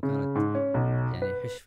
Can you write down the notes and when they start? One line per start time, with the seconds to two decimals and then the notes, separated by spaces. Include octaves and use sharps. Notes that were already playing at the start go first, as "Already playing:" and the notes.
0.03 C#3
0.35 G#2
0.55 C#4
0.74 B1
1.22 B4